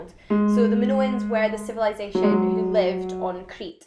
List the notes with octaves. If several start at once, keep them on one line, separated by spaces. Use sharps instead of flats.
G#3
F#3
G#3
F#3